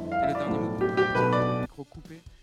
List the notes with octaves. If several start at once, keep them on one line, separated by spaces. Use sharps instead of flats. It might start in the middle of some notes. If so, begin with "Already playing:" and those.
Already playing: G1 F2 E3 E5
F5
E5
D5
B1 A2 F3 A3
G4
G4
B1 B2 A3 B4
D5